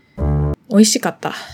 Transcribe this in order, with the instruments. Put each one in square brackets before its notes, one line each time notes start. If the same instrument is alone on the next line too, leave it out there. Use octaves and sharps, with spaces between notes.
[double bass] D2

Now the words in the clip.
美味しかった。